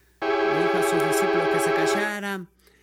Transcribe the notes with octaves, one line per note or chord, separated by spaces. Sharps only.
E4 G4 G#4 C#5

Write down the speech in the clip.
le dijo a sus discípulos que se callaran